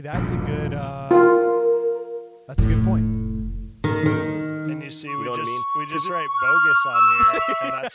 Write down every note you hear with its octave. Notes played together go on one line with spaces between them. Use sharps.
D#1 A#1 G2 B2
F4 A#4
F1 A2
D#3
D#3
C#6
F6
E6
E5